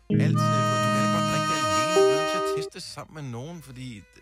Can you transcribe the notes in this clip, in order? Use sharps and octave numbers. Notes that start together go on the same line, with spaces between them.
A#2 D#3 G#3
D#4 D#5
G4